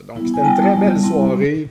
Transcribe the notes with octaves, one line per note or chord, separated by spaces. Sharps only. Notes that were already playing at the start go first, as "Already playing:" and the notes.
G3 B3 E4
G#5
G3 B3 E4 G5 A5
G3 B3 E4
G3 C4 E4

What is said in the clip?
Donc, c'était une très belle soirée.